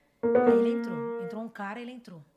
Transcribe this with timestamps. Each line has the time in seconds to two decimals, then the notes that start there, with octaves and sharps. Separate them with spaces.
0.23 A#3
0.35 B3
0.47 A#3